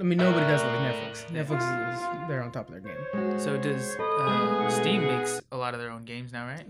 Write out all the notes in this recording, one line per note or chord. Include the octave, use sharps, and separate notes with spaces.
A2 F#4 A#4 D5 E5
F4
C5 C#5
G#3 F#4
A4 D#5 B5 D#6
G#3 A3 B3 G#4
B2 D#4 F#5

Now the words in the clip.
I mean, nobody does it like Netflix. Yeah. Netflix is, is they're on top of their game. So does uh, Steam makes a lot of their own games now, right?